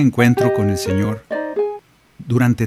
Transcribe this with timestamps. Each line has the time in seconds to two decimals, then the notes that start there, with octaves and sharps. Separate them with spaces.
0.19 F#5
0.37 G4 D#5
0.86 A#4 C#5
1.31 D#4 C5 D5 D#5
1.56 G#4 G#5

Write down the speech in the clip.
encuentro con el Señor durante